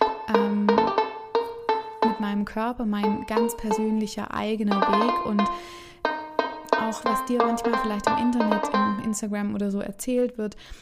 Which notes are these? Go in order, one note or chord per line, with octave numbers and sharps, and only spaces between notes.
A4
A#4
A#4
A4
G4
A4
A#4
A4
A4
A4
A#4
A4
G4
D4
F4
D#4
F4
F4
D#4
D#4
D#4
C4
A#3
A#3
C4
D4
D#4
D#4
D4
C4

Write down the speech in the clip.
ähm, mit meinem Körper mein ganz persönlicher eigener Weg und auch was dir manchmal vielleicht im Internet, im Instagram oder so erzählt wird,